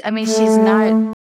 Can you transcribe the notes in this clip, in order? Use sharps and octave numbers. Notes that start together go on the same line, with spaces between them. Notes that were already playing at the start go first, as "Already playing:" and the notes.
A3